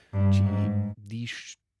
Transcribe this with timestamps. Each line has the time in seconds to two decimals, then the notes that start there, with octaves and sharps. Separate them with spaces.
0.13 G2
0.44 G#2